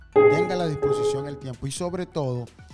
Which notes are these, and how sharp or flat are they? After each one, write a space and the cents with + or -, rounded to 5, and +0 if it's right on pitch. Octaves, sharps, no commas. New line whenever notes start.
G#4 +5
G#4 +15